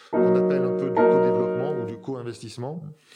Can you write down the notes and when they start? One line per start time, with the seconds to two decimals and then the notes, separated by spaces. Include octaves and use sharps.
0.13 F#3 A#3 D#4 A#4
0.97 F#3 A#3 D#4 A#4